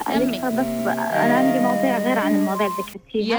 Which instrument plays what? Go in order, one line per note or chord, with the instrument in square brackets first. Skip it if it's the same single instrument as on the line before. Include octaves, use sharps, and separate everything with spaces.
[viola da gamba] E2 [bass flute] E5
[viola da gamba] C3 A#3
[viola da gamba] D#3 F#3 G3 [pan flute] D#5 [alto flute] F5
[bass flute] G3 [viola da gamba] G#3
[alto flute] D4
C6